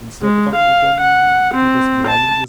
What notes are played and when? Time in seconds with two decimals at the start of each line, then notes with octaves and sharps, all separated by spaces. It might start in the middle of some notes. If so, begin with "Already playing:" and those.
0.22 G#3
0.55 F5
1.01 F#5
1.54 C4
2.08 A5